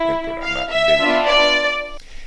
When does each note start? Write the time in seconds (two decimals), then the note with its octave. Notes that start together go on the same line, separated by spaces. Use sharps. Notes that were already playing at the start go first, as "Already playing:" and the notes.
Already playing: E4
0.42 F5
0.70 E5
0.99 B3 D4 F4
1.27 D5